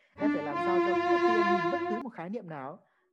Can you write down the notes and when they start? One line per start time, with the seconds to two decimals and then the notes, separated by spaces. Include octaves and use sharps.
0.17 D4
0.52 F4